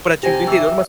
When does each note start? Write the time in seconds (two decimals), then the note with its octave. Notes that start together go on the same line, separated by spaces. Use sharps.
0.23 C3 G4 C5 G5 G#5 A#6
0.47 E3 E6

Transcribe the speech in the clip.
para time do interior, mas